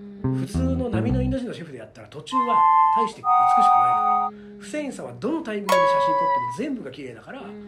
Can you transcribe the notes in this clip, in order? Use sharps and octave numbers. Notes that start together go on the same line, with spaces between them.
C3
E2
A2
C2
A5 C6
F#5 G5 A#5 D#6
C#5 B5 C#6